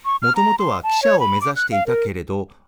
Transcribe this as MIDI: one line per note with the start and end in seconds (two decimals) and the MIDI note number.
0.05 0.16 85
0.22 0.32 89
0.36 0.55 82
0.59 0.78 84
0.83 1.00 81
1.03 1.18 73
1.20 1.39 83
1.41 1.50 86
1.56 1.66 90
1.71 1.84 77
1.87 2.05 70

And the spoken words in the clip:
もともとは記者を目指していたけれど